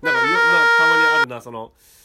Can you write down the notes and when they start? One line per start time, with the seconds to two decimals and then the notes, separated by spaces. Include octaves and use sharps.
0.05 B4
0.14 A#4
0.24 A4
0.35 A#4